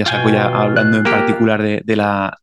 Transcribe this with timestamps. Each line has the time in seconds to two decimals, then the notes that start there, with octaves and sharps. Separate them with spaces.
0.06 B2 F4 G5 G#5
0.76 F#6
1.05 A#3 G4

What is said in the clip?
a saco ya hablando en particular de, de la.